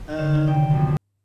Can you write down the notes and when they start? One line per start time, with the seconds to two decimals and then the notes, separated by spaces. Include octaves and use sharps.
0.18 D3 C#5 E7
0.47 C3 D#3 G5
0.70 B1 F2